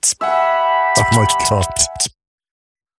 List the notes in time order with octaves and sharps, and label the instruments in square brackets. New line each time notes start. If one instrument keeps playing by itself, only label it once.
[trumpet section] G4 B5 [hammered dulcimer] E5 [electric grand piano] F#5 G#5 E6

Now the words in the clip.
Oh my god!